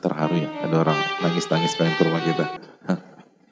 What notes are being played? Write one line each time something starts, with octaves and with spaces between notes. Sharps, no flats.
D#4
D4
G4
G#4
A4
G4
F#4